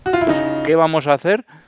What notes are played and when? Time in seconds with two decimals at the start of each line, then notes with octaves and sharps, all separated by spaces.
0.06 F#4
0.13 F4
0.21 E4
0.28 C#3 D#4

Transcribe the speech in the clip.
Entonces, ¿qué vamos a hacer